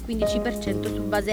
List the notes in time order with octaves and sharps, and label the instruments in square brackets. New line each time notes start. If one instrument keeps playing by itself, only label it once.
[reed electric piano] G#3 [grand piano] D#5
[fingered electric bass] G#2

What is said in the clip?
15% su base